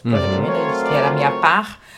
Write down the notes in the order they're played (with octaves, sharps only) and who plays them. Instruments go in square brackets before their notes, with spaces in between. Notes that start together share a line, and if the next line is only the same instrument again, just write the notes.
[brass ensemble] F#3 A3 C4 F4 A#4 [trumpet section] D5
[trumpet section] C#5
D5
C#5